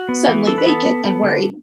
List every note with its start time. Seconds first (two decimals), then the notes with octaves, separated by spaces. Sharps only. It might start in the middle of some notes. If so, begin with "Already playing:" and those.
Already playing: F#4
0.09 B3
0.28 E3
0.47 E3 A4
0.58 B4
0.66 B3 A4
0.86 B3
1.05 B3
1.24 D3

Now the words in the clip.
suddenly vacant and we're able